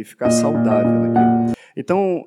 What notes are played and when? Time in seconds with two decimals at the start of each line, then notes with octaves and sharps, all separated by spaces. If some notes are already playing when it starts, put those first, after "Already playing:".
0.25 A#2 D#5
0.55 A#2
0.71 D#5
0.85 A#2
1.16 A#2 F#5